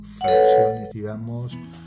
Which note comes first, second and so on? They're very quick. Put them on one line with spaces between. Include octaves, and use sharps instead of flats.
F#5 C#5 A4 B4